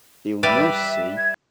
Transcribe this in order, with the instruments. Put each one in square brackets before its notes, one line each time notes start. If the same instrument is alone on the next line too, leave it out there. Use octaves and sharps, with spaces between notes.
[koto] G3 B4 D5 [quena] E5
[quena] G#6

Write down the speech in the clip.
eu não sei,